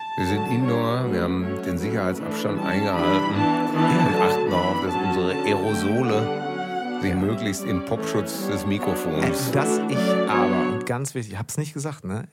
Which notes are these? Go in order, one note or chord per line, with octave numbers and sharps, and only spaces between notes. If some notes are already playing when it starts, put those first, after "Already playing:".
Already playing: A5
D3 F#3 C#4
G3 D4 C#5
F#3 A3 C#4 B4
F#3 A3 C#4 C#5
F#3 A3 C#4 B4
E3 A3 D4
G3 C#4 A5
E3 G3 D4 B5
E3 B3 D4 A5
E3 B3 D4 A5
D3 F#3 A3
E3 B3 D4 B5
F#3 C#4 A5
D3 F#3 C#4 A5
D3 A3 C#4 G5
D3 G3 B3 D4 F#5
F#3 C#4
F#3 B3 D4
G3 C#4 E5
G3 C#4 D5
E3 A3 C#4 C#5
G3 B3 D4 C#5
F#3 B3 D4 C#5
G3 C#4 D4
E3 A3 D4 F#4
F#3 A3 C#4 D5
F#3 B3 D4 C#5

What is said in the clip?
Wir sind indoor, wir haben den Sicherheitsabstand eingehalten ja. und achten darauf, dass unsere Aerosole sich ja. möglichst im Popschutz des Mikrofons. Äh, dass ich aber, und ganz wichtig, ich habe es nicht gesagt, ne?